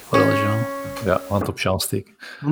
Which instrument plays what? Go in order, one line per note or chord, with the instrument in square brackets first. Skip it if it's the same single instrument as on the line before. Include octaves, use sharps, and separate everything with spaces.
[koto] C#4 [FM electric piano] C#6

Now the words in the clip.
Vooral Jean. Ja, hand op Jean steken.